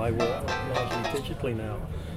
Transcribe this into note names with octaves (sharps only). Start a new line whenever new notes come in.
B3 E4 D5 E5
B3 G4 A4 B4 C5
A#3 C4 F#4 D5 D#5
A#3 A4 B4 C5
A#3 E4 G#4 G#5 A#5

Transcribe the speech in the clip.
I work largely digitally now,